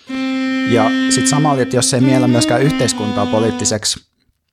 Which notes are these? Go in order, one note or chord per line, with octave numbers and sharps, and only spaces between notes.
C4
D4
D#4
C4
B3